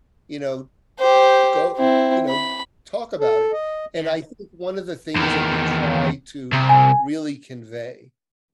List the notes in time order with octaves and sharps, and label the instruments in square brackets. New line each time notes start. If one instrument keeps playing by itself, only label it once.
[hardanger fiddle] G4 C5
C4 E4
B5
[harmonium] A4
D#5
[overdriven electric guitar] E2 D#3
C2
[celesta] G#5